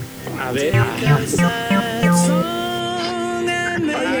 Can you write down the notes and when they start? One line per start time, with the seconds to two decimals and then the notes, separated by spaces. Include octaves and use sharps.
0.74 A#2
1.06 D3
1.38 F3
1.70 G3
2.03 F3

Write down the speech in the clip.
a ver, Oye,